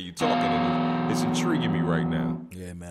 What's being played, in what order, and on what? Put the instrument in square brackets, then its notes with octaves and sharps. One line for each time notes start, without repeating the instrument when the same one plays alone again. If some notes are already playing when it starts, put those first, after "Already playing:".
[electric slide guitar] E2 F#3 B3 F5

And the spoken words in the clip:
You talking and it's it's intriguing me right now. Yeah, man.